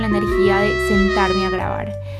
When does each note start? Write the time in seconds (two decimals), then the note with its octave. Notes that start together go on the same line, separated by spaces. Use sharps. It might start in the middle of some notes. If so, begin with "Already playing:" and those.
Already playing: D#5
0.11 F4
0.32 F#4 E5
1.08 D#5